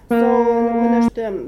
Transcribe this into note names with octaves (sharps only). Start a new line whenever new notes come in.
A#3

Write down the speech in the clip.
sau în românește